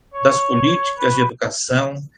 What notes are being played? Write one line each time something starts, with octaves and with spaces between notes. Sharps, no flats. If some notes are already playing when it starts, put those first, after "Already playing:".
C#5
B4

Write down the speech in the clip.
das políticas de educação,